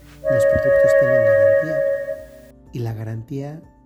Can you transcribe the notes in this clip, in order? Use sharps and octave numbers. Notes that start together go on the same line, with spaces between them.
C#5 D#5